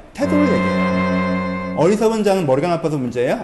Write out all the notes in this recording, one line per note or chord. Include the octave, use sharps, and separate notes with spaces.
F#2 C5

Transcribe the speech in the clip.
태도를 얘기해요. 어리석은 자는 머리가 나빠서 문제예요?